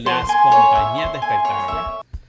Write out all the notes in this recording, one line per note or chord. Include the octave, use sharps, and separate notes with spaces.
C6
G#5
C#5
E5
C6
G#5
C#5
E5